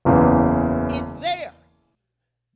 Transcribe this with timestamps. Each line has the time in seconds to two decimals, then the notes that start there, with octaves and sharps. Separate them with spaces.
0.05 F#1 E2 C#3 E3